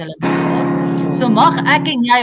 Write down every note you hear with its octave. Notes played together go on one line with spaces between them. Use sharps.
D#2 C#3 F3 G#3 D#4